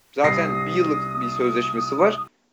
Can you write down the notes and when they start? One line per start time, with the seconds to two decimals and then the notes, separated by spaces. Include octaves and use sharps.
0.24 C2 D#6 A#6 C7